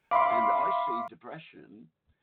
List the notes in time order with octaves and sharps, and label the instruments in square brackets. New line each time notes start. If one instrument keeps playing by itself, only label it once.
[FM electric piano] E5 B5 D6 [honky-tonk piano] F5 C6